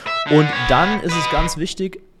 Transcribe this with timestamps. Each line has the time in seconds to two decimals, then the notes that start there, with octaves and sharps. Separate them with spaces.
0.07 E5
0.27 D3
0.53 B3 C#5
1.09 B4 D#5